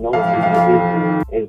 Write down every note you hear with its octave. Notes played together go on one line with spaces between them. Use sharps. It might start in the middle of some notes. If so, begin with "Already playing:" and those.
F2 F5
F2
F5
F2
F2
D#3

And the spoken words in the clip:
¿no? Dirigir el